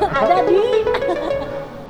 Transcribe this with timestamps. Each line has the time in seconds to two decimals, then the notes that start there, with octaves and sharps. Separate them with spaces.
0.16 C#5
0.26 C#5
0.37 B4
0.47 G#4
0.58 G#4
0.73 A4
0.87 B4
1.02 C#5
1.16 D5
1.30 C#5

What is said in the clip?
ada di